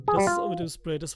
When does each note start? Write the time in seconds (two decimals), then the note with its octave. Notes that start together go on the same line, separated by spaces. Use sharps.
0.08 G#4
0.17 G3
0.27 F4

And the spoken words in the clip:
Das ist auch mit dem Spray, das